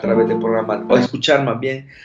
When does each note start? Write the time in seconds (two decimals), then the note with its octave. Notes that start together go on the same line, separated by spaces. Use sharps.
0.04 G3
0.14 F3 A3
0.90 G3 B3